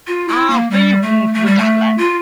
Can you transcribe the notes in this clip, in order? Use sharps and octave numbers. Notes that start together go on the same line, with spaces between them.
F4
E4
A#3
G3
A3
A3
G3
A3
F4